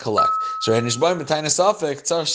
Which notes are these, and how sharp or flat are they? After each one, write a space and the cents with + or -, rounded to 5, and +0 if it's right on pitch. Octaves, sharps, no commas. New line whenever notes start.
E6 -35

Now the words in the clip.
collect. So if